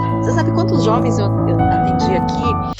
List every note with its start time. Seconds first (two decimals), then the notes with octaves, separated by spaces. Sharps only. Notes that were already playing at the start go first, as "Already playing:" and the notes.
Already playing: A1 B5
0.12 A2
0.32 A2
0.54 A2
0.75 E3
0.95 A1
1.16 A2
1.38 A1
1.59 F#1 F#5
1.80 E2
2.01 A3 A5
2.22 A3
2.43 F#1 D6